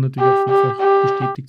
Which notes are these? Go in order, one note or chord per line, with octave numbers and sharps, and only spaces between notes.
G4
G4
G4